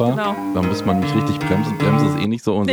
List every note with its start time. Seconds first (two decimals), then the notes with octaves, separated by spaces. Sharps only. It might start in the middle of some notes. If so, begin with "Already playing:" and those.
0.11 G4
0.24 G2
0.38 D4
0.62 G#2 A#4
0.89 F5
1.02 D3
1.15 D4
1.40 D#3 G#4
1.67 G#4
1.80 D3
1.93 G5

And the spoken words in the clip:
war, genau. dann muss man mich richtig bremsen. Bremsen ist eh nicht so unser.